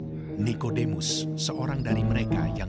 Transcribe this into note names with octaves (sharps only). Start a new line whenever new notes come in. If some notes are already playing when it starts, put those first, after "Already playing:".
Already playing: D#2
D#3
D#3
D#3
D#3
A2
E3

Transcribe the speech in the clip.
Nikodemus, seorang dari mereka yang